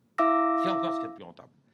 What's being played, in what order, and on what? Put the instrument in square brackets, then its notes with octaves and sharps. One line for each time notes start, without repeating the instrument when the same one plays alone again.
[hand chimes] E4 E5 F5 D6 E6 A#6